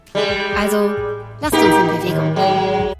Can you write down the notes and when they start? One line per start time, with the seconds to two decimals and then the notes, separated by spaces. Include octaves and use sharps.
0.15 G3 G#3
1.52 A#3 D#4 G4
2.07 D#2
2.36 F#3 G#3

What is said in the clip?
Also lasst uns in Bewegung bleiben.